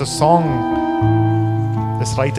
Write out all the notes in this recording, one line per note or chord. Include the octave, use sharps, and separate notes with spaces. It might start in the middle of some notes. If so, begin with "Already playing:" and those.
E4 G5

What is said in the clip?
a song. Let's write